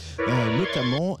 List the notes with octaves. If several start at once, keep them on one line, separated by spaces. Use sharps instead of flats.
E4 A#4 B4 C#5 D5
C6 C#6 G#6 A6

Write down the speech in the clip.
euh, notamment.